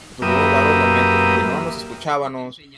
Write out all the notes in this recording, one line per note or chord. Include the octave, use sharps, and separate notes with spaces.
F#2 A#3 G4 B4 E5 D#6